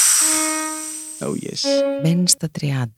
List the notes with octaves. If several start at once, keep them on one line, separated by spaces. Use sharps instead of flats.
D#4
C#4